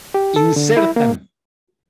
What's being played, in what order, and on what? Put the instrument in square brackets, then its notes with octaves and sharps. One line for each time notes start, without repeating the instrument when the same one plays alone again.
[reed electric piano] G4
A4
D3
E4
A#3